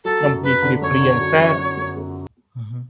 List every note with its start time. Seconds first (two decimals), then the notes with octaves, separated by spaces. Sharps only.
0.04 F#3 A4
0.24 F#2
0.43 F#3 B4
0.62 D3
0.82 F#2 C#5
1.01 D3
1.21 F#3
1.39 F#2
1.59 F#3
1.77 F#2
1.97 F#2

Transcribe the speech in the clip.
completely free and fair. Mhm.